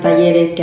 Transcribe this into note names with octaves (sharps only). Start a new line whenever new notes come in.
D5